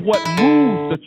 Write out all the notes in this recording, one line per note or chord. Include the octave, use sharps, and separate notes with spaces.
E4
E4
D3